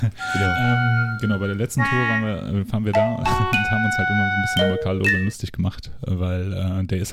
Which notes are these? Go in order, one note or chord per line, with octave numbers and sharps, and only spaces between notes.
F#5 F6
C#4 A#6
E5 A5
F#4 A5
F#5 D#7 F#7
A#4 D#5 G7
A6 A#6 E7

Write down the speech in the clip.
Genau. Ähm, genau, bei der letzten Tour waren wir, äh, waren wir da und haben uns halt immer so ein bisschen über Carl Logan lustig gemacht, äh, weil äh, der ist